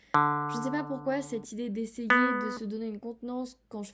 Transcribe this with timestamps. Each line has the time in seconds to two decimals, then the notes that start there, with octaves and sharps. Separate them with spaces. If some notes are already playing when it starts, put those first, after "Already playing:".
0.14 D3
2.10 B3